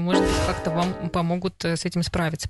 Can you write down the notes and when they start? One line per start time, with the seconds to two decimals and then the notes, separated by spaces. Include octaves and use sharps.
0.12 C#4 D#4 G4 A4 B4 D#5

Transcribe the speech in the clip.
Может быть, как-то вам помогут э, с этим справиться.